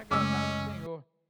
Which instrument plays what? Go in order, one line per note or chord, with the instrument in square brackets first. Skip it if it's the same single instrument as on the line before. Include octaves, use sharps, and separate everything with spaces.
[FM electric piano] F#2 A3 D#5 [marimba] C#3 G#3 [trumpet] C#4 [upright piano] D6 E6